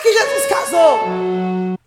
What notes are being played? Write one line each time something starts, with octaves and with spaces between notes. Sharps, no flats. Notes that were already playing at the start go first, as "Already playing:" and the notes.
C#5
A4
F#3